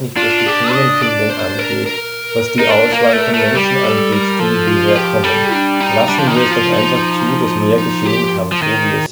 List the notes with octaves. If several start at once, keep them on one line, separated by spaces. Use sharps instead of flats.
D4 F4
G4
D#5
D5
C5
A#4
A#4
D#4
D4
A#3
A3
A3
G3 G4
A4
A#4
F3 A4
F4
G4
G3 A4
D4
D#4
G3 D4
F3
D#3 D#4
F3
F4
D#4
D#4
G4
F3
D#3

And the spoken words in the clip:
nicht was die Themenfindung angeht, was die Auswahl von Menschen angeht, die hierher kommen. Lassen wir es doch einfach zu, dass mehr geschehen kann, so wie es